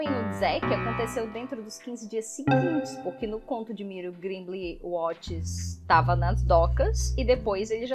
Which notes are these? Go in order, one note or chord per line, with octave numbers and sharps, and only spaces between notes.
G2
B1
C#3 C4
F2
B1
A3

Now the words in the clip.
em Udzek aconteceu dentro dos 15 dias seguintes, porque no conto de Miro, Grimly Watts estava nas docas e depois ele já